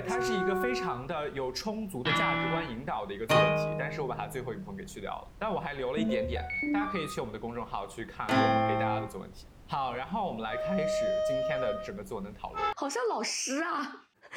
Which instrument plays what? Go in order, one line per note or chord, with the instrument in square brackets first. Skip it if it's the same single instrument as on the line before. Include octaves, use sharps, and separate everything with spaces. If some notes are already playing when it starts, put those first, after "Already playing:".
[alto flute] F#4
[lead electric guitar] E3 D4
[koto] D#3 G#3 D#5
[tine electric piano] A3
C5
D#2
F#5
C#7
D4
D6
D#6
[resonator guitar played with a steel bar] A2 C4
[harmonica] D#5
G#4 A5 E6